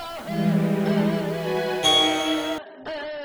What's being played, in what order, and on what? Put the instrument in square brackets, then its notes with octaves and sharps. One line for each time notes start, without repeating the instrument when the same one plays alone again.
[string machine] E3 G3 G#3
F#4 B4 G#5
[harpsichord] D#3 A#4 C#6 [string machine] D#4 E5